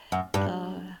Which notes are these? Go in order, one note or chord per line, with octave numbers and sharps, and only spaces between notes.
F#2
G2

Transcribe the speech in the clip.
Äh,